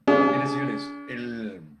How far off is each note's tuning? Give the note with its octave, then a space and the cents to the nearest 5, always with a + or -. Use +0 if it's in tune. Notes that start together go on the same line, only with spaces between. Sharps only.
D4 -45 G#4 +0